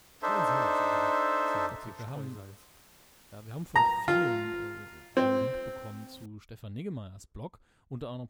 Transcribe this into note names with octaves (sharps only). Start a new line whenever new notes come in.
D4 D#4 A4 C5 E5
A#5
F4
C4